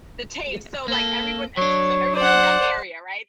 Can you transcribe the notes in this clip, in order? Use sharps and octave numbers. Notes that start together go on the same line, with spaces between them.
A#3 A4
F#3 D4 C#5
C5 D5 F#5